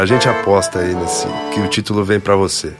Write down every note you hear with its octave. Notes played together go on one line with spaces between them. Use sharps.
A#3 E4 A4 C5
E4
D4
E2 D3 F#3
D3 A3 B5